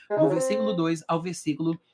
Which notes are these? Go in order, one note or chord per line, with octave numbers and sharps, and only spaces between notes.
G#3
D#4
C#3
F#3
C4